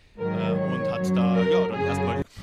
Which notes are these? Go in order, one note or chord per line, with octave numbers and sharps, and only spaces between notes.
G#2 D#3 F#3 A#4
C#5
F#2 F#3
A#4
F#2 C#3 F#3 G#4